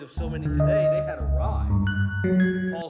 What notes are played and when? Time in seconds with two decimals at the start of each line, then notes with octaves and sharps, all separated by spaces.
0.17 D2
0.45 D3
0.60 D#5
1.20 C#2
1.43 G#2
1.70 G2
1.87 F#6
2.24 F#3
2.40 G#6